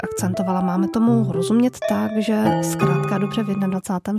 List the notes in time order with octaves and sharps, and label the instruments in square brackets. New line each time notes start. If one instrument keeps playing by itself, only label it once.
[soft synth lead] A4
A2
E5
G5
G5
E4
E6
C3
G4
[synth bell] D#5 E5
E3 E4 C5 G#5
D3 G#3 G4 D#6 D#7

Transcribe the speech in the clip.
akcentovala? Máme tomu rozumět tak, že zkrátka dobře v 21.